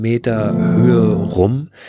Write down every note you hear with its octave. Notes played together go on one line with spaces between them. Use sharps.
A#1 G#2 B2 D3 F3 A3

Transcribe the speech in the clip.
Meter Höhe rum,